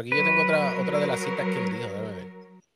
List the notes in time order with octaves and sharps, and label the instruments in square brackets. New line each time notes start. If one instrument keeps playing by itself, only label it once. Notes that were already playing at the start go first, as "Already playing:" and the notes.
[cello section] F#3 A#4 [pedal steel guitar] B4